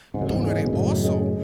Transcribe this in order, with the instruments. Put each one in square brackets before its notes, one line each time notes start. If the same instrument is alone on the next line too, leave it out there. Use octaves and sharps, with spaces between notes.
[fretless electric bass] G#2 [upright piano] C#3
[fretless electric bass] F#2
E2 G#2
[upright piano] G#3 C#4 G#4 D#5
[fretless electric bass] B2
[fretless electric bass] F#2 A2 [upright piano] C#3
[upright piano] G#3 C#4 G#4 D#5